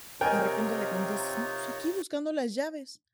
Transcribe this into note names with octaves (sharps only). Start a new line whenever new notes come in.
C3 D#4 F4 A#4 C#5 D#5 G5 G#5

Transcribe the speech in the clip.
Y de repente le contestas, no, pues aquí buscando las llaves.